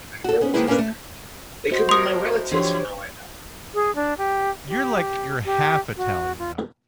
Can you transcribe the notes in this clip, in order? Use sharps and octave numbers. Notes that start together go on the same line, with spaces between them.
F#4 A4
B3 C#4
D#3 G#3 A#3 C4 E4 B4
A#3 C#4 D4 G#4 A#4 B4
A3
F#4 C5 D#5
A2 A#4 C6 D#6
E3 D4 G4 C#5
G#4
D4
G4
G4
G4
F#4
F4